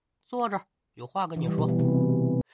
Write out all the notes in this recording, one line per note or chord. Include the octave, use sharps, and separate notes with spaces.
E3
G3
B2
E3
C3